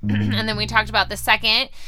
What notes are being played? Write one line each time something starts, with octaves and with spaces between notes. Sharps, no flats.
G#2
B1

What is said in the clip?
and then we talked about the second